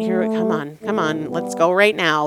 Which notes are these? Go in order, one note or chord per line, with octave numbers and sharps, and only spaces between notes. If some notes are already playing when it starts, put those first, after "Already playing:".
Already playing: A3
E2 B2 A3
G3 B3